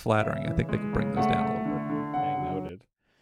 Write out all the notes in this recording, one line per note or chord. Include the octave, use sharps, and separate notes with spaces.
C#3 E5
E3
G#3
C#3
A3 F#5
A3
D3
D3
C#3 F#5
F#3